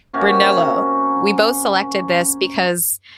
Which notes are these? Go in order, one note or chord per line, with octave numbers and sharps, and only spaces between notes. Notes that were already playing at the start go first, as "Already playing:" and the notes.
C3 A#3 C#4 F#4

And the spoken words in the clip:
Brunello. we both selected this because